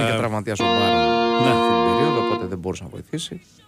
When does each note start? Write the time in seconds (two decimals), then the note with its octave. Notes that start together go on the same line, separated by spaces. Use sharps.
0.60 A#3 F4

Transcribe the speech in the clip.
Είναι και τραυματίας ο Μπάρον ναι. αυτή την περίοδο, οπότε δεν μπορούσε να βοηθήσει.